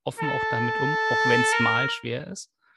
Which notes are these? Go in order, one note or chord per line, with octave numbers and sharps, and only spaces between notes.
A4
A#4